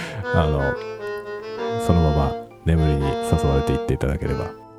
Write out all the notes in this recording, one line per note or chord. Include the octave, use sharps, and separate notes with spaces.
B3
A#3
B3
A3
G#3
G#3
A3
G3 A#3
A#3
G3 A#3
A3